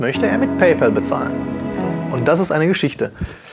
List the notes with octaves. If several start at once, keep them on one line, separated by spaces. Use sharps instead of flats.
F#2 C#3 G#3 B3 E4
F#3
E3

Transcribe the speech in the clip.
möchte er mit PayPal bezahlen. Und das ist eine Geschichte.